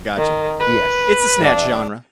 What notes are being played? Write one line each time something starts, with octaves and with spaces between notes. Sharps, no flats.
D#3
B4
D4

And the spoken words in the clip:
Gotcha. Yes, It's a snatch Uh, genre.